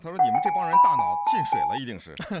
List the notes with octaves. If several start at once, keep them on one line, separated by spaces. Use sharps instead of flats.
F#5
G5
G#5
B5
G#5
A5
G#5